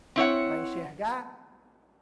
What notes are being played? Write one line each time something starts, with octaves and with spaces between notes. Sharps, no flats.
C4 E4 C#5 F#5